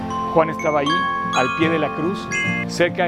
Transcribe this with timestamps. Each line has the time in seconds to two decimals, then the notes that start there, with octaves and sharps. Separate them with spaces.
0.10 C6
0.59 C#7
0.86 C#6 G#6
1.33 D6 F6 D#7 G7
2.31 G#6 C7 D#7 E7 F#7